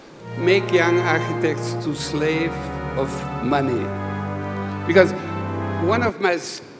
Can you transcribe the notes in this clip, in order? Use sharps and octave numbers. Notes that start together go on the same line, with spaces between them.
A#2 F3 G#3 A#4
C5
D2 C#3 F#3 B3 A#4
A#4
A4
G2 D3 G3 B3
G#4
G4
A4
G2 E3 A3 C4 A4
G#4